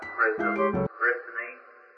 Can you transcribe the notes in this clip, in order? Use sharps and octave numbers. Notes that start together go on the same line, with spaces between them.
B6
G#3 E4 F5 G6
G#3 G4 C#5 C6 D6 D7
C#2 F#3 A4 C#5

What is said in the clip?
chrism, christening.